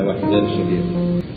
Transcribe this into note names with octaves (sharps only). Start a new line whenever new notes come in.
D#4
G#2 F4
F3
A#1
F3